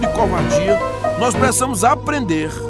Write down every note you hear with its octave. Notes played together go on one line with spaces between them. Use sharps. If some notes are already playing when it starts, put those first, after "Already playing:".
D#5
F#1
A#1
D5
E5
C5
D#5
F#1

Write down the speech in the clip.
de covardia. Nós precisamos aprender,